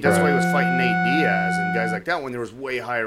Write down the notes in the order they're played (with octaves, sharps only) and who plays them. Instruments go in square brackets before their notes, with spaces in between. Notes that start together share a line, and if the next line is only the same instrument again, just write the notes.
[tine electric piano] F3 [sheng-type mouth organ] F#5